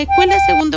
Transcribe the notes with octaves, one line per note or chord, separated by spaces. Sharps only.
G5
G5